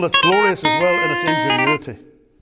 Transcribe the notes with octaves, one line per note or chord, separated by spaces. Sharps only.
C#5
C5
A#4
D#4
F4
D#4
G#4
G4
F4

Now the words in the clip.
that's glorious as well in its ingenuity,